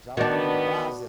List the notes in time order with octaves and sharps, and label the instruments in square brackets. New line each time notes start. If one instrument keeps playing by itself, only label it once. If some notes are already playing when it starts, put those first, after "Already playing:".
[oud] D#3 D4 [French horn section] B3 [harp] F#4 D5 A5